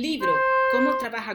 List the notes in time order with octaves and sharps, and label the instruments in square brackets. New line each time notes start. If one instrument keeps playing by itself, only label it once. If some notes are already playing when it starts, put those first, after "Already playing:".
[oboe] C5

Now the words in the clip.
libro Cómo trabaja